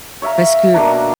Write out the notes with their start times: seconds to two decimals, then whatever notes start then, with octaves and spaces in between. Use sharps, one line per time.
0.22 C#5 E5 F5 A#5
0.74 B2 A#3 D4 A#5